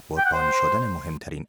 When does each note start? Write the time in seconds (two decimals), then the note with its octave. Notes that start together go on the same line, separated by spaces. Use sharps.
0.18 G5
0.26 F#5
0.33 C5